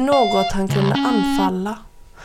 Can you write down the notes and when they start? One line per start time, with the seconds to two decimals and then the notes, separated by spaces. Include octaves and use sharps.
0.13 F5
0.70 C#2
0.95 C#4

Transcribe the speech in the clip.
något han kunde anfalla.